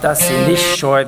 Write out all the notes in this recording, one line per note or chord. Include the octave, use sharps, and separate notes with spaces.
D#5
F3 C5
F3